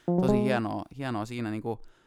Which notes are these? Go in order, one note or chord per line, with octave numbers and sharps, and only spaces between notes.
F3
F#3
G#3